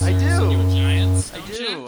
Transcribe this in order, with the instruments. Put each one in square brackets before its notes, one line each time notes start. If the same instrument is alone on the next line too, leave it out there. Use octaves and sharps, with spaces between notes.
[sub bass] F#2